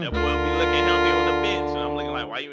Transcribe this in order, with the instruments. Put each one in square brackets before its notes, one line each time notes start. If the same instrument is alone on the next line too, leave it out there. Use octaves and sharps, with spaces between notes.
[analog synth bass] D2 [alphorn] D3 [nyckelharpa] F4 A#4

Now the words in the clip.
that boy will be looking healthy on the bench, and I'm looking like, why you